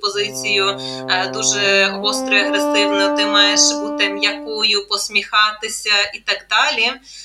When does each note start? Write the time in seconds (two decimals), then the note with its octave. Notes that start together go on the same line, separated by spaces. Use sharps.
0.15 C3
1.66 G3
2.03 C4
2.41 D4